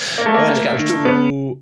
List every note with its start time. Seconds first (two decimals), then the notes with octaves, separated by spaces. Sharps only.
0.18 A#3
0.26 A3
0.34 A#3
1.05 B3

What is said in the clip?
Olha, acho que é estúpido.